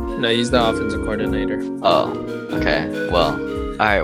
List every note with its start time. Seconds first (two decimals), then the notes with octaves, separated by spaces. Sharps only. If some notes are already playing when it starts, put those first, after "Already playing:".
Already playing: A#3 C#4 F4
0.09 C#5
0.26 A#4
0.31 B4
0.52 F2 D#3 G#3 C#4 F4 A#4
1.18 C#3 F#3 A#3 C#4 F#4
1.83 A#2 F#3 B3 D#4 A#4
2.05 G#4
2.27 A#4
2.49 D#3 G#3 B3 D#4 B4
2.71 C#5
2.93 B4
3.14 C#3 G#3 D#4 A#4
3.48 G#4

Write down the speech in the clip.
No, he's the offensive coordinator. Oh, okay. Well, all right.